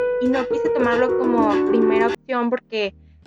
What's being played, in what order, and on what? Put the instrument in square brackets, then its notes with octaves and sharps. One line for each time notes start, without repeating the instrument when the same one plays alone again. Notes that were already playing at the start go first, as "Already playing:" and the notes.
Already playing: [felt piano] B4
A#4
A#4
B4
A#4
F#4
E4
D4
F#4
G4
F#4
G4